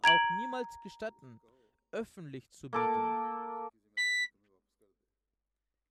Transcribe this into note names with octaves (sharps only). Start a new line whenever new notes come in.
A#5 G#6 D7 F#7
A#3 A4 D6
B6